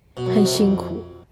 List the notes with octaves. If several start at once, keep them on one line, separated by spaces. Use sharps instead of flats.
B2
F#2
B2
C3
F2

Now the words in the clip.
很辛苦、